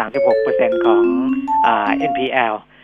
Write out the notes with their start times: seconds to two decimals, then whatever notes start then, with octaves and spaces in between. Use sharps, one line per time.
0.14 C#5
0.31 A4
0.48 C5
0.72 F4
0.84 F4
1.04 C4
1.29 C#4
1.48 A5
1.64 F5
1.87 C#4
2.00 F5